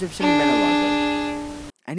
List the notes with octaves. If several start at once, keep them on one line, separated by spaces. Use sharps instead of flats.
D4 G#4